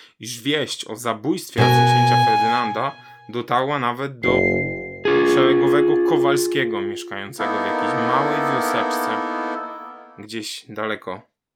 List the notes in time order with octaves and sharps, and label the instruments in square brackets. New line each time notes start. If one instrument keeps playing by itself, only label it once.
[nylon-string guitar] B2 F#4 A#4 [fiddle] G#5
[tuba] F#1 [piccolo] C7
[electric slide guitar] F4 G#4
[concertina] A#3 B3 D#4 E4 A4 A#4